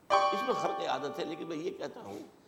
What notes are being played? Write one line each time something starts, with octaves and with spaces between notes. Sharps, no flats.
D5 G5 C#6